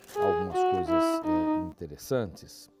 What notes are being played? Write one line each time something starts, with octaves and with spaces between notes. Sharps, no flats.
G#4
F#4
E4
D#4